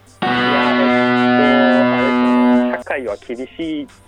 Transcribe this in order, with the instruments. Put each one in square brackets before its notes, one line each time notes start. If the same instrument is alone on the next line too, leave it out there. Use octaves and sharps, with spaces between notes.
[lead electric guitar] B3 F#4